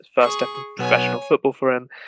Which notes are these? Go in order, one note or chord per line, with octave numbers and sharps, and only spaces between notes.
G#4 C#6
B1 B3 C#5 G#5